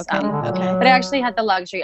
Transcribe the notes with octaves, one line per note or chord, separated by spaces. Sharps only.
G3
G#3
D3
A#2
F#3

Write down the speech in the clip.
Okay. Um, Okay. but I actually had the luxury.